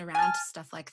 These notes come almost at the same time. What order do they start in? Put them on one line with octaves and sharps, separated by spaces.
G#5 A5 F6